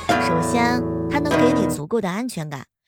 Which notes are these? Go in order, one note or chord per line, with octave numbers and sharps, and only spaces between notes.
E2 A2 F#3 F5
E2 B2 D#3